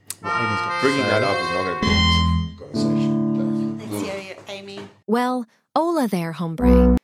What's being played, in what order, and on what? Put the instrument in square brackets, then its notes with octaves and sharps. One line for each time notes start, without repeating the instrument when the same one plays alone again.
[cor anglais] F3 [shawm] A#4
[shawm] C5
[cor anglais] F#4
[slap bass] E2 G#3 [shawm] C6
[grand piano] A2 D3
[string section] B1 [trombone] B3